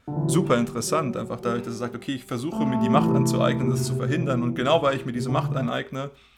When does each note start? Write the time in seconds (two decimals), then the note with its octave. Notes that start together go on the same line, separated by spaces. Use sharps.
0.08 D3
0.16 E3
0.24 F#3
0.33 G3
0.87 F#3
1.42 G3
2.52 A3
2.67 A3
2.80 G3
2.94 E3
3.08 C3
3.63 C3
3.76 B2
3.90 C3
4.05 F#3
4.18 E3
5.16 C3
5.28 D3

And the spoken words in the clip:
super interessant, einfach dadurch, dass er sagt, okay, ich versuche mir die Macht anzueignen, das zu verhindern und genau weil ich mir diese Macht aneigne,